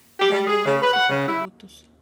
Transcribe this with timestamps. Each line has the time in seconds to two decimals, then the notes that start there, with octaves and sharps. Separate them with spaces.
0.20 G4
0.31 G3
0.47 G#4
0.65 C#3
0.81 B4
0.92 F#5
1.09 C#3
1.27 E4